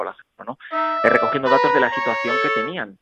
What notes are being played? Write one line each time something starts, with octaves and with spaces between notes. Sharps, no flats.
D#4 E5
D5
B4 A#5
C#5
A4